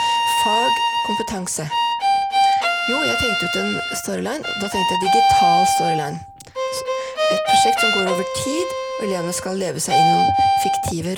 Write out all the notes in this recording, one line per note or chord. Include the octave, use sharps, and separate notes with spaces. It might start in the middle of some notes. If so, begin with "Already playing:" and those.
Already playing: A#5
A#5
G5
G5
F5
F5
A#5
G5
C5
C5
D#5
G5
F5
C5
G5
G5